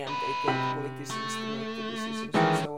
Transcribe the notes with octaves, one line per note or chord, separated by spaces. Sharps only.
D#4 B4
C3 B5
A3
D#3 E3 G#3 A3 C#4